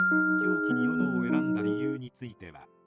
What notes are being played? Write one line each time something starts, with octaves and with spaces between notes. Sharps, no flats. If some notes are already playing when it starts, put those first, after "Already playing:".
Already playing: F#3 F6
D#4
G#4
B3
F#3
D#4
G#4